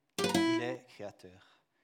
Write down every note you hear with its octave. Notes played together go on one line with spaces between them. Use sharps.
G4
B4
A#5
E4